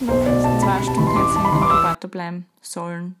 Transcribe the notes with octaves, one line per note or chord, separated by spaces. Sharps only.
B1 C5
B2 D5
B2 A5
C3 B5
C3
A5
E3 B5
C6
A1 D6
A1 A5
B5
E3 C6
D6
E6